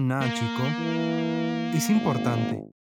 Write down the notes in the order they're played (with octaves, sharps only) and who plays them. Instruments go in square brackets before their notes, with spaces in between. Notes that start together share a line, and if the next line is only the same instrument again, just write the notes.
[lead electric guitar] A#3
[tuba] E3
G#1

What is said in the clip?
nada, chico. Es importante